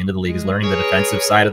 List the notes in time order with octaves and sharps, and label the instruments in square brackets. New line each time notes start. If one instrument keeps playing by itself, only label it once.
[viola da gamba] G#3
[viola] G#4 [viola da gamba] A#4 B4 [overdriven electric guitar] C#5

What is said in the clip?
into the league is learning the defensive side of